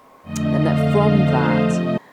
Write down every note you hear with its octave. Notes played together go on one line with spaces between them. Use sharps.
F2 D3 A3 D#5
F5
D#5
C5
C3 F3 A3 D#5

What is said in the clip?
And that from that,